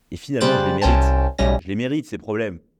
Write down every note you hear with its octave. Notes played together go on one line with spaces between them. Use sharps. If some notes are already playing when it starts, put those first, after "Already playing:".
C#3 G3 C5 G5 F#6 A6
C2 C#4 C5 G5 A5
B1 A2 G3 C#4 A#6